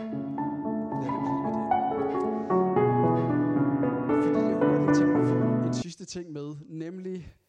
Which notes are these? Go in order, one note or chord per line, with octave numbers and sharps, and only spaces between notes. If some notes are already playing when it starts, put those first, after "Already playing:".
Already playing: A3
C#3
D4 A5
A3
C#3 A5
B5
C#3
A5
A3 G#5
C#4 F#5
A4
C#4 G#4
F#4
A3
F#3 F#4
B2 G#4
E3 B4
D4
C#3
B3
D4 A4
A3
D3 B4
D4 B4
B2 A4
A3